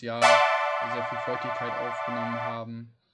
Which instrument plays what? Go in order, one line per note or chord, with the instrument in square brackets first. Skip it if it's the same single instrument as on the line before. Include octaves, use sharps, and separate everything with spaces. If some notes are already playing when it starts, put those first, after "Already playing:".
[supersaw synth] D5 E5 F#5 A5 C6 D6